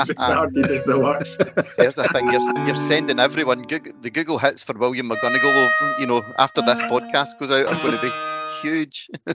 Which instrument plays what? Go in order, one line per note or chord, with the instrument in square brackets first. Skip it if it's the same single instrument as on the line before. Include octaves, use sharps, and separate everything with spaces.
[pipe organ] F2
[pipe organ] E3 B4 [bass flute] C#5
[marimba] B3 F#4 G#5
[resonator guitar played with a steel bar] D3
[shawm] D#5
[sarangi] A#3
[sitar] D#3 [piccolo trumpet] D#6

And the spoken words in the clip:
regarded as the worst. There's the thing. You're you're sending everyone Goog- the Google hits for William McGonagall. Of you know, after this podcast goes out, are going to be huge.